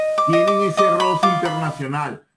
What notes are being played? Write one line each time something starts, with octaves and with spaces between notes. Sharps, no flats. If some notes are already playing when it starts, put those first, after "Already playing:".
Already playing: D#5
D6
D#5
D6
D#5 D6
B5
F4 D6
B5